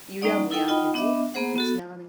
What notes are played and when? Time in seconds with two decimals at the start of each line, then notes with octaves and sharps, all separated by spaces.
0.22 G3 A#3 C#4 D#4 D5 F#5
0.50 D#4 E4 A4 F#5 G5
0.68 D#4 F4 D#5 F#5 G5 B5
0.94 B3 D4 D#5 E5 D6
1.34 A#3 B3 G#4 C5 F#5
1.56 B3 F#4 A4